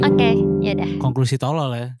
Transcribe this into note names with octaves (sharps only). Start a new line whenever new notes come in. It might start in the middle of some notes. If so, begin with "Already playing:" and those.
Already playing: E2 D3 F3 G3